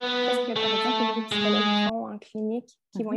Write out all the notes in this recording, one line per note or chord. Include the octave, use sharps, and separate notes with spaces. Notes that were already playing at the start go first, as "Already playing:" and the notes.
Already playing: B3
A3
G#3